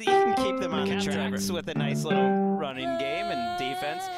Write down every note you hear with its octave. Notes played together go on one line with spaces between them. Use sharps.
G4
C4
G2
D2
G3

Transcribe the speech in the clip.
He can keep them on the tracks driver. with a nice little running game and defense.